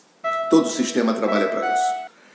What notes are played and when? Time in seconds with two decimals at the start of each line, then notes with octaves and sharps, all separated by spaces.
0.24 E5
1.28 E5
1.62 F#5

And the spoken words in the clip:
Todo o sistema trabalha para isso.